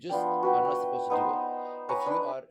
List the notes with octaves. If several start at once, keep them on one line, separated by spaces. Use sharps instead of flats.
F3 B3 D4 G5
F#4 B4 G5
G5
B3 D#4 C5
B4 C#5 G#5 A#5
D4 B4